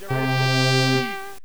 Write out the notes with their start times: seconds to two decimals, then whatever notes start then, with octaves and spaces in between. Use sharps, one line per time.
0.10 C3 G4